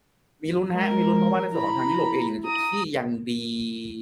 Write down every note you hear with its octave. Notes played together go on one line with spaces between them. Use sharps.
G#3 A#4
E4 A#5 B5
A#5 D#6